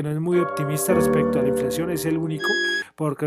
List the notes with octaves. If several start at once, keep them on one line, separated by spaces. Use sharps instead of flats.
G2 C#5 F5
D#2 G3 A#3 B4 C#5 D5
F4 G#6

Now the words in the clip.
no es muy optimista respecto a la inflación, es el único, porque